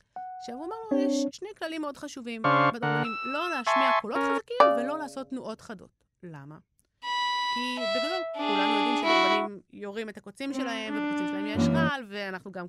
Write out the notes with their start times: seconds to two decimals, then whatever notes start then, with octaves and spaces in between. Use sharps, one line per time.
0.16 F#5
0.91 C4 D4 C#5
2.44 C#3 D4 C5 F5 C#6
2.83 D3 A#4 F#5
3.05 E6
3.67 E5 G#5 A5 C6 C#6
4.15 C#4 A#4
4.60 C#3 D5
7.05 B5
7.79 E5
8.36 D4 G#4
9.04 E4 F#4
10.51 C4
10.90 D4
11.54 F#2 E3 A#3